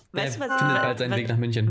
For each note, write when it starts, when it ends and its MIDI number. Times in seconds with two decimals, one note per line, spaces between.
0.50 0.90 60
0.50 0.88 90